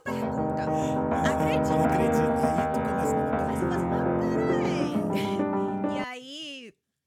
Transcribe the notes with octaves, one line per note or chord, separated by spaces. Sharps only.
F1
D#2
D#3
D#3
D#3
F1
F1
D#2
D#2
D#3
F1
D#3
D#2
A#3
A#3
D#2
D#2
D#2
F1
F1
D3
D3
D#2
F1
F3
F3
F1
F3
F1
D3
F3
F3
D4
G#2
G3
G3
D4
G3
G3
D4